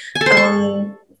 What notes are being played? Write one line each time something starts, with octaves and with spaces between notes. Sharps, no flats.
G#5
A4
C5
C6
C#6